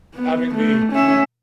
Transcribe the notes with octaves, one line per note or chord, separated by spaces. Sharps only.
B3
A3
C#4 E5